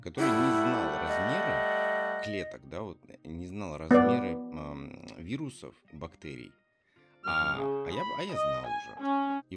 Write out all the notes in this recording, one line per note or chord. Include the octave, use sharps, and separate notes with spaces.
G3 A3 E4 F#5
D#5
B3 D5
F6
C#3
B5
D#5
G#5
C#4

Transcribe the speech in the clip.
который не знал размеры клеток, да, вот не знал размеры угу. э, вирусов, бактерий, угу. а, а, я, а я знал уже. И